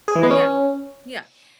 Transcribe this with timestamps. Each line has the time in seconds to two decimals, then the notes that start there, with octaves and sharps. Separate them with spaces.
0.08 G#4
0.15 E3
0.23 B3
0.31 C#4